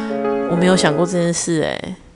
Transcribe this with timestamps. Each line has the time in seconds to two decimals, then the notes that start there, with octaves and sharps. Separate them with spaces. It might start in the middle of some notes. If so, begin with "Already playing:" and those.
Already playing: A3 C#4
0.09 C#3
0.25 G#4
0.47 B2
0.57 A2 B4